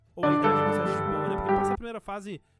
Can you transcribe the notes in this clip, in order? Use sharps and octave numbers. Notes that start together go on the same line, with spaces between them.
D3 D4 D5
G2 A4
G2
G3
G2
G3
G2 G4